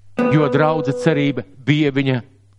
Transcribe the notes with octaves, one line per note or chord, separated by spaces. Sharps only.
B3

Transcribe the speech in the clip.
Jo draudze cerība bija viņa,